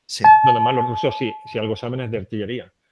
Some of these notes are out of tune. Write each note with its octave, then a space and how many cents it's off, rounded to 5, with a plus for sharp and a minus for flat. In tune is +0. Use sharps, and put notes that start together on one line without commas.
A5 -35